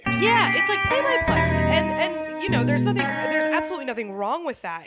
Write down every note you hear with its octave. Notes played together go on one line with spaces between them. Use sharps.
A#2 A#3 C#4 G4
G#4
G4
G4
D#4
E4
E2 B2 G3 C#4 D#4
E4
D#4
B2 G#3 B3
C#4
D#4